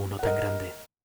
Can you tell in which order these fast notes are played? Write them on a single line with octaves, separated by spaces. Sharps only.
F#5 A#4 D#5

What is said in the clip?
uno tan grande.